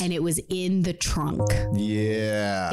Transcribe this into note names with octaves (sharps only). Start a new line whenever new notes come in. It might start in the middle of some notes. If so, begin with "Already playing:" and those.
G#2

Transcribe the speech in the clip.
and it was in the trunk. yeah.